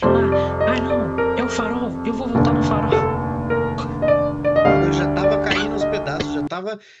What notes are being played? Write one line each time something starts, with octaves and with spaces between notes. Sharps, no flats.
F2 C3 G3 C5
D5
D#5
D5
A#4
F1 D#2 D3
A4
A#4
D#5
D5
D5
D#5
D2 D3 G3 F5
D5
D#5